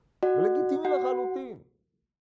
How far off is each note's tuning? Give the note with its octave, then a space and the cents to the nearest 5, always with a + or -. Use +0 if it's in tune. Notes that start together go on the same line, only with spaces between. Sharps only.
F#4 +0 D5 +45 F#5 +0
F#4 +20 F#5 -15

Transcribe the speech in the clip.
ולגיטימי לחלוטין.